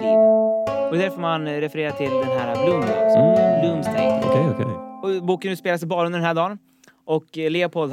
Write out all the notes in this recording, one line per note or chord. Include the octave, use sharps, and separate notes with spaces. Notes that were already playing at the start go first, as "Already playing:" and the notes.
Already playing: A3
C#4
C#4
C4
C4
C#4
C4
A#3
F#3
A3
F#3
A3
C4
C#4
C4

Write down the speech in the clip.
liv. Och det är därför man eh, refererar till den här Bloom då, som mm. Bloomsday. Okej, okej. Och boken utspelar sig bara under den här dagen. Och eh, Leopold